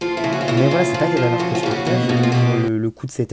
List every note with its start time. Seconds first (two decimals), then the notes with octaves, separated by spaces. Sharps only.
0.01 F3 F4
0.17 E4
0.24 C#3
0.33 F#4
0.41 F4
0.48 C#3 E4
0.57 F4
0.71 C#3
0.94 F3
1.17 F3
1.39 C#3 F#4
1.55 F4
1.63 C#3 G4
1.71 F#4
1.86 B2 F#4
2.09 B2 F4
2.17 F#4
2.23 F4
2.32 B2 G4